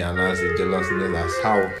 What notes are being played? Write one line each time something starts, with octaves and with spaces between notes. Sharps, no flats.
A#4
A4
A4
G#4
G4
F#4
F4
G4
C5
B4
A#4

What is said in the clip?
and not say jealousness. That's how